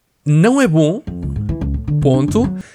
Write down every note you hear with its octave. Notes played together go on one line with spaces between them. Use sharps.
F2
C#2
G#2
E3
C#2
A2
D3
C3
D4
F#1
F#3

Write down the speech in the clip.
não é bom, ponto.